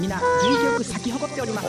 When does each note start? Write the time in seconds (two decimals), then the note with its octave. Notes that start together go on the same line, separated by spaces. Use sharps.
0.22 B4
0.54 A#4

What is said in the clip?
皆元気よく咲き誇っております。